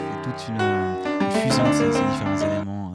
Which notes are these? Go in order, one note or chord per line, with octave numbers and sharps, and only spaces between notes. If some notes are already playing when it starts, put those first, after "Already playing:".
Already playing: F#2 D#3 G4
F#4
D4
G3
A3
D2 D3 C4
D#4
D4
A#3
C4
D4
D#4